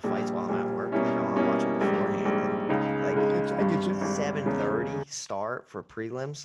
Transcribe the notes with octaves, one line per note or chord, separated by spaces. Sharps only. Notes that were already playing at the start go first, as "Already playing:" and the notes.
A#1 A#2 G3
A#1 A#2 G3
B2 G3 A#3 C#4 E4
B2 G3 A#3 C#4 E4
A#1 G#2 G3
A#1 G#2 G3
C#2 C#3 G#3 D#4
C#2 C#3 G#3 D#4
G#1 G2 G3
G#1 G2 G3
E2 C#3 G#3 C#4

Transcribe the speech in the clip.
fights while I'm at work. Like I want to watch them beforehand and like I get you. I get you. Seven thirty start for prelims.